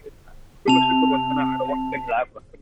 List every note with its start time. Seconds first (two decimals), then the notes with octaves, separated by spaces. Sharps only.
0.68 C3 A5 F7